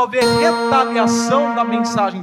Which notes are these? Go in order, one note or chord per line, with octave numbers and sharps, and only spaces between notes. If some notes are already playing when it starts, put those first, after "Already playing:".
A#3 A#4